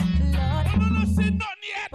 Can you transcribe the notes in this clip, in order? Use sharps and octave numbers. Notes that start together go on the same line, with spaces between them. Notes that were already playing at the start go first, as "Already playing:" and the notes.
Already playing: F3 G3
D2
E1
E2 F#3 G#3
A#3
G3 A3
E2
F#3 G#3